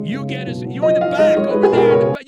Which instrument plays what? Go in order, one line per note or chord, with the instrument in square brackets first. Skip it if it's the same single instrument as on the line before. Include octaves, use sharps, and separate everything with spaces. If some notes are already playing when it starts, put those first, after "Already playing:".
Already playing: [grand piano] C#3 G#3
C#3
F#3
B2
F#3
F3 D#5
F3 F5
G#3 D#5
G#3 C#5
G#3 B4
G#4
B2 A#4
G#4
C#3 C#5